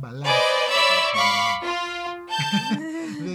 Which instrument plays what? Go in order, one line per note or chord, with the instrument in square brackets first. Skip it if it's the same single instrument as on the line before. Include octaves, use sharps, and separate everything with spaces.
[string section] B4 C5 D5 D#5 G#5
C#5 D5 E5 B5 E6
F5 B5 C#6 D6
F4
A5 G6